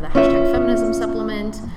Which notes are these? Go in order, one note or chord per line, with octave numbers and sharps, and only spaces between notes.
C#4 F4 E5